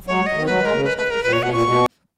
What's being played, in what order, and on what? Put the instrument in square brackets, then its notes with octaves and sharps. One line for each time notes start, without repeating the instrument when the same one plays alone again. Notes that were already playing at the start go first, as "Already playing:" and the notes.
[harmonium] F#3 [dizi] C#5
[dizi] D#5
[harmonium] D#3
[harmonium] F#3 [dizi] B4
[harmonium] G#3
[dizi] A#4
[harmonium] C#3
[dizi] B4
B4
A#4
[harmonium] A#2 [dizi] B4
[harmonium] B2 [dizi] C#5
[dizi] F#5
[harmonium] A#2 [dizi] C#6
[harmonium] B2